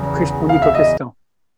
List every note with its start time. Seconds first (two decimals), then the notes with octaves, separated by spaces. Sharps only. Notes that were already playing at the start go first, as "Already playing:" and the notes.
Already playing: E2 C#3 F#3
0.49 F5
0.62 E5
0.75 D#5